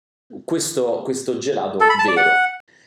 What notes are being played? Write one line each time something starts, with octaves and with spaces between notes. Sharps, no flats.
A4
B5
A5
D5
F#5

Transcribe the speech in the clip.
questo, questo gelato vero.